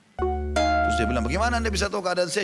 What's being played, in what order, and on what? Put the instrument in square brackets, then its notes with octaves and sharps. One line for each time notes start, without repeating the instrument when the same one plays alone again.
[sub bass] D2 [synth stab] F#4 F#5
[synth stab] D#4 G#5 [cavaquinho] F5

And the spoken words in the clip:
Terus dia bilang, bagaimana anda bisa tahu keadaan saya?